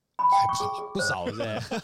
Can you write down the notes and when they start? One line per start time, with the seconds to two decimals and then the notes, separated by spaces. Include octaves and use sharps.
0.19 B5
0.32 G5
0.49 C#6
0.60 G#4
0.78 G#4
0.99 C5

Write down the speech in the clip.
还不少，不少 是不